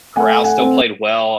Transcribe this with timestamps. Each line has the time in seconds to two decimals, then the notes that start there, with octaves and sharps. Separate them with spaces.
0.16 A3 F#5 G#5
0.44 F#5 G#5
0.58 C4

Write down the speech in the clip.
Corral still played well.